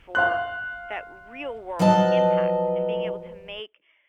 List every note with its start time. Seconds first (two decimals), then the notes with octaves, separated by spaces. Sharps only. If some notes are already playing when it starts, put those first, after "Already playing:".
0.15 F5 C6 F#6
1.79 F3 F#3 B4 D#5 A5